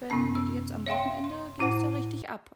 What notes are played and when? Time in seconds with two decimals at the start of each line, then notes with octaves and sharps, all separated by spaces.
0.10 F#2 C3 B3 C#4 A5
0.35 E6
0.86 C#5 E5 F5 G5 C6
1.24 C6
1.59 A2 E4 C5 F#5 A5